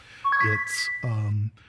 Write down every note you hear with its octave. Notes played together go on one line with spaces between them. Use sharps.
C#6
G#6
B6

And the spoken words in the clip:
It's um,